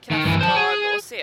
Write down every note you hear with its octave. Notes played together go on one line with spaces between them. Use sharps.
D#3
G2 E3
C5 A5
G#4